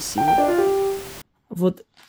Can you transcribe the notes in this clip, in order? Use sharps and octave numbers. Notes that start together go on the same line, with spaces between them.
G5
G5
D4
F4
G4